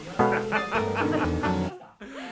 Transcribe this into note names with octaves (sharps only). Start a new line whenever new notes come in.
B2 G#3 B3 C#4 A4 F5
D5 D#6 A6 C7
G2 A3 B3 A#4
B2 D3 D#3
E2
F2 F#3 C#4 D4